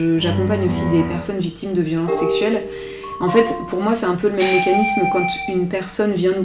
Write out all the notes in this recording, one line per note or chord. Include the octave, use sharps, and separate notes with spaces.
G2
E2
D4 G4 A#4 E5 G5
C#6
F4 F5 C6
G5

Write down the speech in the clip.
j'accompagne aussi des personnes victimes de violences sexuelles. En fait, pour moi, c'est un peu le même mécanisme quand une personne vient nous